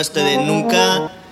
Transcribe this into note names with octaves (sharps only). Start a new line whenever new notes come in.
G3
C4
G#3
A#3
A#4
D#3